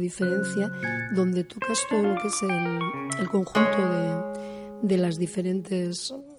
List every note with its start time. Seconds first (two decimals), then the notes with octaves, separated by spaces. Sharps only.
0.22 C#3 F#3 C5 F#6
0.83 A#2 G#5 G#6 A6 C#7
1.62 C5
1.78 C#5
1.91 D4
2.04 F4
2.17 D6
2.33 D6
2.49 G5
2.65 A#4
2.81 C#6
2.94 C#3
3.10 E5
3.55 G#3 C#5